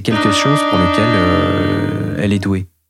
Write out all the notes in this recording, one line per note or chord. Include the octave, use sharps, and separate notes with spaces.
D4 D#4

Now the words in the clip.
quelque chose pour lequel euh, elle est douée.